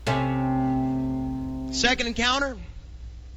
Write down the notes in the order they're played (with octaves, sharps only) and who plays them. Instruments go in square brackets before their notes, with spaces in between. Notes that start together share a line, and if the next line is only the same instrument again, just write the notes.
[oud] C3 A3 C#4